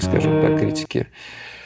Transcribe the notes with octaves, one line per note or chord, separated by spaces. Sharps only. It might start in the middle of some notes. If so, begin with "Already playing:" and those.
F#2
D#3
D#3